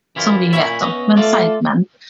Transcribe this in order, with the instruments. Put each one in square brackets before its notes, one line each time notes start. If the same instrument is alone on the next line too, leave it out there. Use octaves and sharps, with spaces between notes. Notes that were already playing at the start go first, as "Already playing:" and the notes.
[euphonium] F#2 [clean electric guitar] E3 E4 F4
[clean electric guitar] A#2 C#4 E4 [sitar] E5
[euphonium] B3 [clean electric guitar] C#4 D#5
[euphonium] A3 [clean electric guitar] F4 A4 D5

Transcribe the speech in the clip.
som vi vet om, men seidmenn.